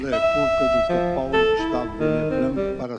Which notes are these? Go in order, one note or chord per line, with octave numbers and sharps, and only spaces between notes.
E5
F3
A4
E4
D#3
C4
G3